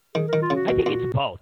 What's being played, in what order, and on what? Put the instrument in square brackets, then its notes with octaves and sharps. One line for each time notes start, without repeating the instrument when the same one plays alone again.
[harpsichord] D#3 [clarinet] G#4
[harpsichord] D#3 [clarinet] A#4
[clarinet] F4
[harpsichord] C#3 [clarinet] F#4
[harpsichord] B2 [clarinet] F#4
[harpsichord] A#2